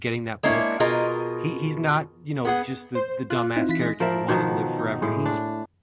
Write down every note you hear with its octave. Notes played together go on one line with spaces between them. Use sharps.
G#3 A#3 D4 E4 C#5
B2 F4 G#4 A#4 D#5 A#5
B3 G#4 F#5
C5
F4 F#6
C4 D#4 E4
E3 B6
G#3 A#6
F3 A#4 D5 E5
B2 D#3 F3 F#3
D#4
A2 G#3
D4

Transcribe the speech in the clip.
getting that book. He, he's not, you know, just the, the dumbass character who wanted to live forever. He's,